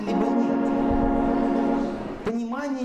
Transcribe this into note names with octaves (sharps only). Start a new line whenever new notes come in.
G#3 A#3 C#4 F4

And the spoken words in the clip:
либо нет. Понимание